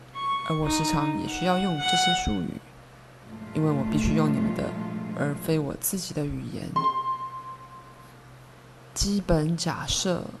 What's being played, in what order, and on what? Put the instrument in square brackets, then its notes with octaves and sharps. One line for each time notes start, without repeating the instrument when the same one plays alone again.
[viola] C#6
D#4
F#5
F#5
[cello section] G2 A#2 F3 G#3 A3 F4
[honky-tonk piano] C6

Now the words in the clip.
而我时常也需要用这些术语，因为我必须用你们的，而非我自己的语言。基本假设